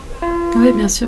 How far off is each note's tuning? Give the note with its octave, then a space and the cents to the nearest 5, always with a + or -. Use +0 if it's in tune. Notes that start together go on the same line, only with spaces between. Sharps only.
F4 -35